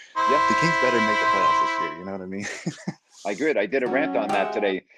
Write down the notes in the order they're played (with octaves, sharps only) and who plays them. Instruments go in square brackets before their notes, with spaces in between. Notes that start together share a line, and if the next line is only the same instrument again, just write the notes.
[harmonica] E4 C5 C6
[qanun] F#3 [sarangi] C#4
[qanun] G#3 F#5 [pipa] G4 E5 [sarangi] G5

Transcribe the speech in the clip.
yeah, the Kings better make the playoffs this year. You know what I mean? I agree. I did a rant on that today.